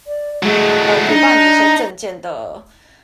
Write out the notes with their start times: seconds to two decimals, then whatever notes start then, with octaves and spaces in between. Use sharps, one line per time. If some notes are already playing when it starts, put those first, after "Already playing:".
0.07 D5
0.43 F#3 G#3 A3
1.09 D4 D#4